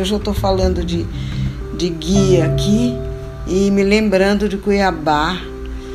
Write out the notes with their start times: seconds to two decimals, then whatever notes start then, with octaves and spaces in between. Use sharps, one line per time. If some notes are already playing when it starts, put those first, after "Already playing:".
0.21 F2
0.37 A2
0.50 G#2
0.63 D#2
0.80 F3
0.94 G1
1.11 C2
1.32 C2
1.46 E4
2.12 A1 G2 C#3 E5